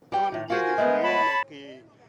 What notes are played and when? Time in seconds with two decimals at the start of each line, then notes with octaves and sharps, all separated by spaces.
0.12 G3 G5
0.32 A2 D#3
0.50 F4 F#4 A#4 C5 G#5
0.78 G#3 A3 B3
1.02 C#5 A5 B5